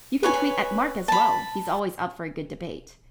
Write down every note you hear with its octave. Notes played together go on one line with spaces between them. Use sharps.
B4 C#5 G#5
A5 B5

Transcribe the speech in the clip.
You can tweet at Mark as well, he's always up for a good debate.